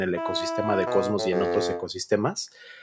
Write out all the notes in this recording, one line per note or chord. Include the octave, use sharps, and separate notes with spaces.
E4
B2
A2
F2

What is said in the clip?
el ecosistema de Cosmos y en otros ecosistemas